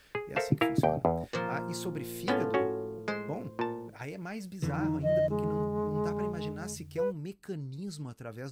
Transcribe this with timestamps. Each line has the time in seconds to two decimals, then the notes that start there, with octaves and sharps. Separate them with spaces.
0.15 G#4
0.36 A4 A#4 C5 E5 F5 A5
0.61 E4 A#4 F5 G#5 A#5
0.83 D#2 G5
1.05 E2
1.33 A#2 F3
2.28 A2 B3 C#4 F4
2.54 C#4 F#4
3.08 G#3 C5
3.59 A#2 A5
4.62 F2 D3 E3
4.78 D#4
5.02 D#5
5.30 G#3
6.96 B4